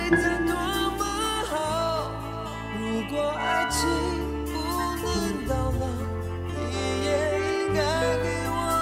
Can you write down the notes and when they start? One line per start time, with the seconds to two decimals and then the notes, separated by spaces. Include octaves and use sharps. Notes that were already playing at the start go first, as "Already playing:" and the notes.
0.10 E3 F4 G#6
3.36 F5 F#5 B5
3.78 A#4
4.77 B5 G6 A#6
5.01 D#2 A4 B5
5.14 G1 G3 E4 G#4
5.46 C2 G#2
6.56 D4
6.73 G3
7.31 G4
8.02 B4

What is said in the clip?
他多么好？如果爱情不能到老，你也应该给我